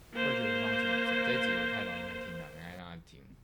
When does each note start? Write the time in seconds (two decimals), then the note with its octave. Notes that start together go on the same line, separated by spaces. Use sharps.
0.14 A#3 C5